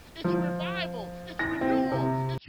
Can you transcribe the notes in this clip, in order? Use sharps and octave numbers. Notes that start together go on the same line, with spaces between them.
F3
A#6
C4
C3